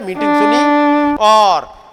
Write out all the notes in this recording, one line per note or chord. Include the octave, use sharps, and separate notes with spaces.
D4